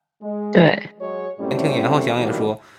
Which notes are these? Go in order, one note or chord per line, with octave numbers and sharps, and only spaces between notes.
G#3
F#3 G#3 C#5
F#2 A2 G3 A3 C4 C#4
B2 D#3 E3 F#3 G3 A#3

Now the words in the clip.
对，听严浩翔也说，